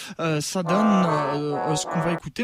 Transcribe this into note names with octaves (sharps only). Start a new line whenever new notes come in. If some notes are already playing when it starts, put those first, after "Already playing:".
E3 F3 C4 D4 D#4
D3 F#3 A3
B2 F#3
D#2 B2 D3 E3 F#3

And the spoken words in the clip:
Euh, ça donne euh, ce qu'on va écouter.